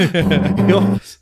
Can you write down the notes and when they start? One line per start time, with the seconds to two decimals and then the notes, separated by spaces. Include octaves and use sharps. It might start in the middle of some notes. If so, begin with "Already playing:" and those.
0.21 F2 G3
0.57 A2 G3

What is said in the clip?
jops.